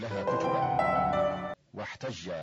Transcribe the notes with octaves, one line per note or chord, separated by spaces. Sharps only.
G3 B4
E3 C5
C3 G5
D2 F#5
F#3 E5
G2 F#5
F#3 D5